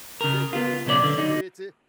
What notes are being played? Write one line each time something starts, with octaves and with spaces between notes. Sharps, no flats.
C#3 A#4
B3 F4
B1 C#3 C#4 A4 D5
D3
D#4